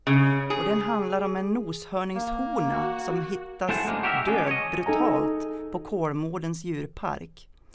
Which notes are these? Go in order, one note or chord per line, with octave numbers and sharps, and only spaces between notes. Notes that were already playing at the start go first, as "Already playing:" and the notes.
C#3
G#4
A#3
F#4
A3 E4 G#4 C5 F#5 A5
F#2 G#3 A#3 D4
F#4 G4 A#4 C#5 E5
G#3 B3 C#4 D4
C#5 D#5
D#4 A4 G#5 A#5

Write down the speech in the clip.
Och den handlar om en noshörningshona som hittas död brutalt på Kolmårdens djurpark.